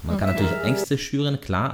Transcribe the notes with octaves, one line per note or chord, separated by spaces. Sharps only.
E5
A#4
G#4
G3